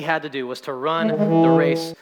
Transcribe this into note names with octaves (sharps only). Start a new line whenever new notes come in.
A3
D#3
G#3
E3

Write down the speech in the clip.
had to do was to run the race